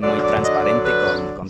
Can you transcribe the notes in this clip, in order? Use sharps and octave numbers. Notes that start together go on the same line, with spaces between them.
D3 F#3 D4 D5
D5
D#5
D5
B4